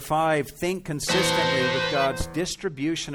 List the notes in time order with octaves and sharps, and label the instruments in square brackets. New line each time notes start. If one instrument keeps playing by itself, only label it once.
[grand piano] E2 [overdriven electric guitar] B4 A5 [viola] C5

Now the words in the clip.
five, think consistently with God's distribution